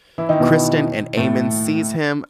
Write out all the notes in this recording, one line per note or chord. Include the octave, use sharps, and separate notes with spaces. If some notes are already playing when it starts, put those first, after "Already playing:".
E3 E4
D#3 D#4
B2 B3
A2 A3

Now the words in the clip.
Criston and Aemond seize him.